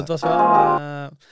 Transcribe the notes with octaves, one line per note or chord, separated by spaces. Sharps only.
A#2 A#3 C#4
G#3 G#4 C5
A#2 G4 A#4